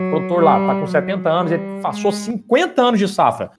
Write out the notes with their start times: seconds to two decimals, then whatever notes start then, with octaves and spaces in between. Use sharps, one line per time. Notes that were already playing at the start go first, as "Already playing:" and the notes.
Already playing: F#3
0.38 G3
0.89 F#3
1.39 G3
1.89 G#3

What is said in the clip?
O produtor lá está com 70 anos, ele passou 50 anos de safra.